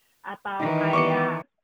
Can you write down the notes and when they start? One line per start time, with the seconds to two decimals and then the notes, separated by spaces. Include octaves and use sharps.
0.60 D#3 E3 D#4
0.93 B3 C#6 D6 C#7